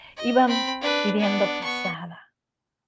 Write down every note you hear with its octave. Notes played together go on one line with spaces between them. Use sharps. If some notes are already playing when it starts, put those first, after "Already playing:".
D#5
C4 B5
D4 B4
B3 D4
B3 C#6